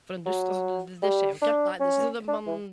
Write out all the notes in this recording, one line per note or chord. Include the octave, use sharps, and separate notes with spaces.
F#3
G3
D4
C#4
D4
E3